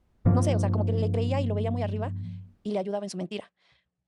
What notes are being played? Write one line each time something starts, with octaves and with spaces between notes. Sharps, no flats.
G2 F3 A#3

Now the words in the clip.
no sé, o sea, como que le creía y lo veía muy arriba y le ayudaba en su mentira.